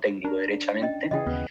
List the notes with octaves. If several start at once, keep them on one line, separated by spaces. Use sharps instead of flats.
D4 A#4
C#4 D#5 G5
C#3 E3 G#4 D#5 G5
D#2 B3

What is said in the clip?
técnico derechamente,